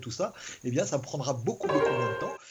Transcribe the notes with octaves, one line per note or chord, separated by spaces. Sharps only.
G4
C#5
C6
A#4
C5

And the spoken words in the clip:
tout ça, eh bien, ça me prendra beaucoup beaucoup moins de temps.